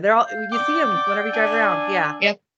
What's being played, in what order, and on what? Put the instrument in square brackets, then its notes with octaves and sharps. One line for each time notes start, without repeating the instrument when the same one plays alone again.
[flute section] F5 G6
[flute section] D5 F#5 E6 [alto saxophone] G5 [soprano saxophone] D6
[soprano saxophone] D4 [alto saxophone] G#5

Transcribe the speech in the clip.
They're all you see them whenever you drive around. Yeah. Yep.